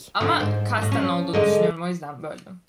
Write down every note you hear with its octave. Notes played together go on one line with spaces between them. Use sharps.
D3 F3 D4
G#2 C5
D#2 A2
F3 C#4
D3 G#3 D#5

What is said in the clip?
Ama kasten olduğunu düşünüyorum o yüzden böldüm.